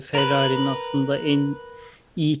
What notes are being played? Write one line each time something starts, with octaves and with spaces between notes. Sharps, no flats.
A#4 B4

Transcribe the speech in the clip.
Ferrari'nin aslında en iyi